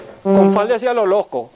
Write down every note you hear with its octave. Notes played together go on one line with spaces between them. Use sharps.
G3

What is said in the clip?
con faldas y a lo loco.